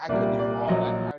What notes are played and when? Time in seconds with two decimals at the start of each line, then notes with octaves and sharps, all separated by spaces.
0.09 C2 A#2 G3 A#3 D5
0.39 D5
0.67 A#1 A#2 F#3 D#5